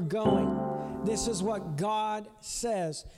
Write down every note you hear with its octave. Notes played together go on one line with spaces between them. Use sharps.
D2 G3 C4 F#7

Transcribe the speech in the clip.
going. This is what God says.